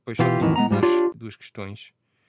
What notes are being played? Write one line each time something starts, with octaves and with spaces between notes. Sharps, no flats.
B2 E3 F4 G4
F2 A2 D#3 E3 F#3
G#3 B3 A#5
G#2 G3 D4 F4
D4 F4 G4 C#5 D5